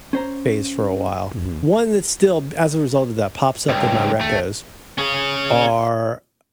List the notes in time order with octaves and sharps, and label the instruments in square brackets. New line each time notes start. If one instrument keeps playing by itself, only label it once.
[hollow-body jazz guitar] C#4 C5 A#5
[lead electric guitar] C#2 G2 [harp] G5
[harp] E1 D2 [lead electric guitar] A3
[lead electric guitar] C#4 G#4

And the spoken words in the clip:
phase for a while. Mm-hmm. One that still, as a result of that, pops up in my recos are